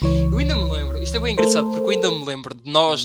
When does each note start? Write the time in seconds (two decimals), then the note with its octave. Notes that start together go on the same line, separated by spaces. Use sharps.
0.02 C#2 E3 C#5
1.38 A3 A4 A#4 C5